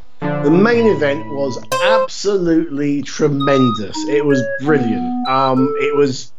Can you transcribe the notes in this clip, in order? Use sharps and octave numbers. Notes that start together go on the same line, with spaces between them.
D3 F3 D4
A2 B5
C5
D#6
D#4
C#5
B3
E6
A4